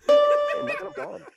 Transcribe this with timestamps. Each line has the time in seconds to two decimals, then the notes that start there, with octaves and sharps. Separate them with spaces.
0.09 D5